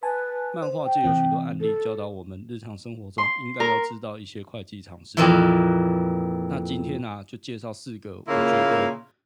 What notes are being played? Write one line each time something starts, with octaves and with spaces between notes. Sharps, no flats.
B4 G#5 A5
C5
G5
C3 E3 C4
A4
C6
A#4
F2 A#2 E3
A#2 C#3 A#3 E4 F5 C6